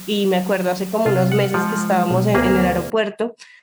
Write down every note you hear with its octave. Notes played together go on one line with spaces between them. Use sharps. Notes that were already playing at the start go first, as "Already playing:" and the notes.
C3 F4
F#5
F3 G#3
B2
D2 A#3 B3 G#4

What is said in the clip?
Y me acuerdo hace como unos meses que estábamos en, en el aeropuerto